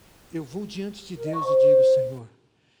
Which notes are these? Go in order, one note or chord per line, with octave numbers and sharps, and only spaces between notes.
A#4
D#5
C#6
C5